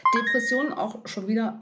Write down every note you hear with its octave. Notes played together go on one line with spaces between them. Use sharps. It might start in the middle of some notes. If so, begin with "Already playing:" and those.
C6
G#6
A#6